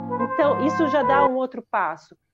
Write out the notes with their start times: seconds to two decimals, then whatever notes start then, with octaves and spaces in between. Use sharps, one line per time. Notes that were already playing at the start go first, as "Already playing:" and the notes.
Already playing: A2 F3 A#3 C#4
0.09 B4
0.19 C5
0.29 C5
0.40 G#2 F3 G#3
1.02 D#2 D#3 G3 B4